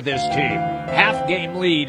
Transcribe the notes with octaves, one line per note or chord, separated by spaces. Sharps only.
D2 F5
E3 G5
E3 F5
E3
C4 E5
C4
G5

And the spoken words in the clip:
this team. Half game lead